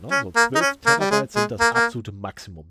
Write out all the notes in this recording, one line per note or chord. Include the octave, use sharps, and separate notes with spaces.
C#4
A#3
D#4
C#4
A#3
G3
G#3
G#3
A#3
A#3